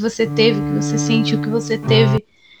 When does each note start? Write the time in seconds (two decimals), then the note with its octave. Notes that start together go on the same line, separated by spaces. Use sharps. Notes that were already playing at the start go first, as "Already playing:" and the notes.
0.23 D3
1.84 C3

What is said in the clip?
você teve, que você sentiu que você teve